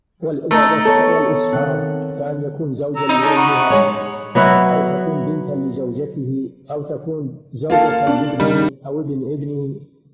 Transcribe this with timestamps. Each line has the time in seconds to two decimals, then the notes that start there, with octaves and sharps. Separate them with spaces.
0.51 A3 D#4
0.85 B3 A4 C#5
1.53 D#3 C4 F#5
2.96 A#5 E6
3.09 D#4
3.22 G#3 C#4 D4
3.36 F#5 B5 C#6
3.70 G#3 G#4 C#5
4.35 F#3 B3 E4 F#4
7.70 A#3 F4 A4 F5
8.07 D4
8.40 D#3 G3 D#4